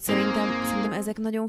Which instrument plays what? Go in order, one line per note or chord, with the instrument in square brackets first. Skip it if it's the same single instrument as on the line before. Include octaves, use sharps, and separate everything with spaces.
[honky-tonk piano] G#2 D#4 F7 [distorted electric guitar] A#3 [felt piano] C4 [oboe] G#4